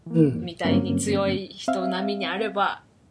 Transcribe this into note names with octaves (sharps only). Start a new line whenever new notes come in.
E3 A#3
G2 D3 F#3 A#3 C4 C#4
C4 E5 F5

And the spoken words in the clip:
みたいに強い人並みにあれば、